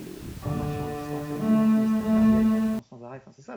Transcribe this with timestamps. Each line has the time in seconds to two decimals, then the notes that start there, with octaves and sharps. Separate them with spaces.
0.42 D3
1.38 A3
2.02 A3